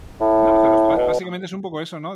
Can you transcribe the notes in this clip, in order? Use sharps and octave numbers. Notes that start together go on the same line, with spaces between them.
A2
B2